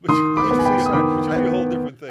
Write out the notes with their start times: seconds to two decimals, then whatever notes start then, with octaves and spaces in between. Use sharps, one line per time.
0.08 D#3 C6 D#6
0.37 B5 D6
0.51 B3
0.59 G#5
0.65 G5 B5
0.86 D#6
0.93 D#3 B5 D6
1.36 B3